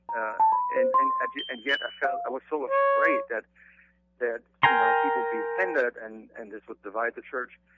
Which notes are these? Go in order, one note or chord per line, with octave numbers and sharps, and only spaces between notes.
A#5
A5
B5
C5
C6
G7
F#7
F5
C#5
A#4 G5 G#5 A#5 C6